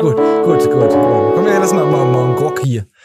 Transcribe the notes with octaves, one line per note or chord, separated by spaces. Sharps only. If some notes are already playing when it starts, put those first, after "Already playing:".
Already playing: A3
D3 E4
F#4
C#3 F#4
D3
E3
E3
E3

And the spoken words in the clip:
Gut, gut, gut. gut. Komm, wir lass mal, mal, mal einen Grog hier.